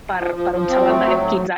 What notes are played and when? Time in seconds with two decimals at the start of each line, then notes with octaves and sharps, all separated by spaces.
0.17 F3
0.34 F3
0.52 F3
0.69 C4
0.87 A3
1.04 F#3
1.21 A2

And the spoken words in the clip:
per, per un xaval d'aquests 15